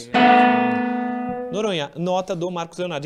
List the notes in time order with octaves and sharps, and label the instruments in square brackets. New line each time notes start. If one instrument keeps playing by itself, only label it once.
[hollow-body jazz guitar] A3 B3 F#5